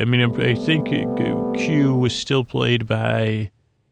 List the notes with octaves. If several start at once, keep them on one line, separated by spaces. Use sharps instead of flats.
C3 G3 A3 B3